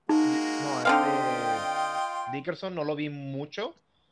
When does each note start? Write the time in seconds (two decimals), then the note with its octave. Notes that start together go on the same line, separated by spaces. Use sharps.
0.09 G#3 A#3 D#4 F#4
0.85 D3 C4 F4 D#5 F5 G5 C6